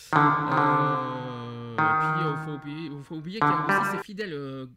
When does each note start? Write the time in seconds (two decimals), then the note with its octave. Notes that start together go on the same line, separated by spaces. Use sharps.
0.13 D#3
0.16 D3
0.52 D#3
0.57 D3
1.78 D#3
3.42 D3
3.69 G3